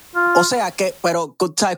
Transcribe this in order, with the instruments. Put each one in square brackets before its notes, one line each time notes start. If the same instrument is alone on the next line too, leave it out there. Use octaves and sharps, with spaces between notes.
[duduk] F4